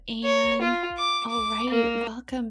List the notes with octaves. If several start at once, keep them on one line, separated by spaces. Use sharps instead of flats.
C#5
F4
D6
D6
A#3